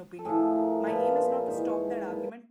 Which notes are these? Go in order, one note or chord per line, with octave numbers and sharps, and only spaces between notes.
A4
A2 F3 G#4
A#4
A#2 F3 B4
C5
G#2 E3 C5
C#5
C5
A#2 F3 B4